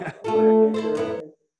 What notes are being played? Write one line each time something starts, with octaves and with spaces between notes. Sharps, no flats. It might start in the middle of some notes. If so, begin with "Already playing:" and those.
A3 F4 A4
E4 A4 C5
F#2 B3 E4